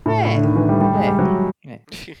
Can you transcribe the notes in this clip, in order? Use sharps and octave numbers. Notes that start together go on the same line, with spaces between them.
A2
A2
D3
D#3
E3
G3
G3
G#3
G3
F#3